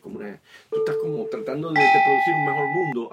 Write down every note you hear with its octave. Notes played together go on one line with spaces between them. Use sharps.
A4
G5 G#5 B6 D#7